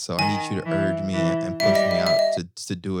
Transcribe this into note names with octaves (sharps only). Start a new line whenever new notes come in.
D#3 G#5
E3
E3
G3 E5
D#5
E5
E5
D#5